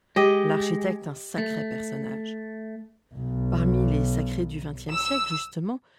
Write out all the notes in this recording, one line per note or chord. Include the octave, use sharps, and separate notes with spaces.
G#3 G4 D#5
A3
B1
E6